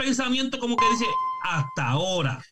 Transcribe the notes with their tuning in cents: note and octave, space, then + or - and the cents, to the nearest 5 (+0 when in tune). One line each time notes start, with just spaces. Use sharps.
C6 -25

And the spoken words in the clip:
el pensamiento como que dice hasta ahora.